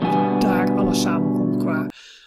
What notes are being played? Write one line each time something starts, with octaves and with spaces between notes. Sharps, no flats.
B2 D3 G3 B3 G#5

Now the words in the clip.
Omdat daar alles samenkomt qua